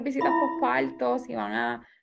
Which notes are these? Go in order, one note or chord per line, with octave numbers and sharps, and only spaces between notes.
E4 E5 B5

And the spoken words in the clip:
visitas postparto, si van a